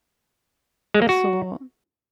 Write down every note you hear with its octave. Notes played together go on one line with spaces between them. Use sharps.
G#3
A#3
F#4